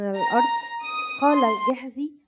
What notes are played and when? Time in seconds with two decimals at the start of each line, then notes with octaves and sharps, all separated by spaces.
0.16 A#5
0.83 D#6
1.32 C6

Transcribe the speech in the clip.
الأرض قال جحزي